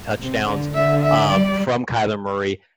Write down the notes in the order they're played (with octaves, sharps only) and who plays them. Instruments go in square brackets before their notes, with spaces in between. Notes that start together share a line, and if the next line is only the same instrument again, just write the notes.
[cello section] C3
D3
[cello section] D3 [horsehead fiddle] E5
[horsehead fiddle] E5
[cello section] G3 [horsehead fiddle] D5